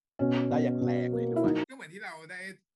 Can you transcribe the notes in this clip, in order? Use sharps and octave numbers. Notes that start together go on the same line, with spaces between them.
B2 C#4
B2
B2
A#3
E4
F#3 D#4